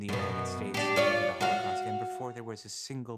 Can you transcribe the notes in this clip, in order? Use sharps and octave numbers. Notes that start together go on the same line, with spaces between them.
F#2 B2
D4 G4
F4 C#5 D5
F#4 F5